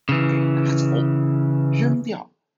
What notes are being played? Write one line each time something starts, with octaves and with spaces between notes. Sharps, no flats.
C#3 E3